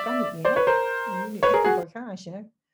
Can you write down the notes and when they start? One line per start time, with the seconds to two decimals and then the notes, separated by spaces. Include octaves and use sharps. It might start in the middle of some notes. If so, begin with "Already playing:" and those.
Already playing: D5 E5
0.45 C5 D5
0.56 B4 C#5
0.67 A#4 C5
1.43 B4 C#5
1.54 G#4 A#4
1.64 F#4 G#4